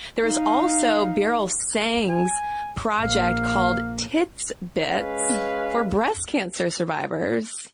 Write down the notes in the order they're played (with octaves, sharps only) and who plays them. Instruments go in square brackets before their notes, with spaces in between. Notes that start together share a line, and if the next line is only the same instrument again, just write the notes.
[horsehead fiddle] D#4 F5
[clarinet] G#5
[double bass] A#1 A#3 [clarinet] F5
[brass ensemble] G#3 C#4 B4 F5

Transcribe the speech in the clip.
There was also Beryl Tsang's project called Tits Bits for breast cancer survivors.